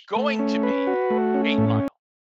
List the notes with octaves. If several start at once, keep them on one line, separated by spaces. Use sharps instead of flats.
A3
C#4
B4
F#4
A3
C#4
A2